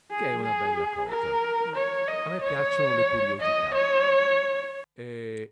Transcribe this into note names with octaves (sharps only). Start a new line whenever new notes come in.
G#4
G#4
A#4
C#5
D#5
C#5
D#5
C#5